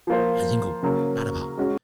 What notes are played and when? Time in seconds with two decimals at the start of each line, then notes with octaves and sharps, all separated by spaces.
0.07 F3 A#3 F4 C5
0.83 C#3 F#3 A#3 C#4
1.57 G#3 C#4 F#4